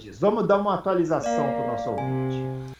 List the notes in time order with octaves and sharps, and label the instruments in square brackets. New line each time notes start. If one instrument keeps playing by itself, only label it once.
[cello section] A#3 [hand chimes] D5 F5
[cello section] C3 [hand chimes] G#5